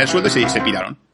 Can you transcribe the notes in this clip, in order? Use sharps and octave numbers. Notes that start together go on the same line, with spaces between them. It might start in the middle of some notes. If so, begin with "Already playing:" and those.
Already playing: A1
E3
C3
C2
C4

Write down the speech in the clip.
el sueldo y se, se piraron.